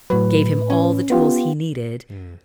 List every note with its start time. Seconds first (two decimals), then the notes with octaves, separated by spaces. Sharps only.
0.10 A2 F#3 B4
0.70 C#4
1.10 B3 F4 G4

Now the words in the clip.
gave him all the tools he needed mm.